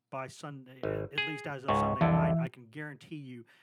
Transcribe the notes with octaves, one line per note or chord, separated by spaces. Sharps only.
G#1
G#4
C#2 G#2 C#6
C2 F2 D3 E3 E5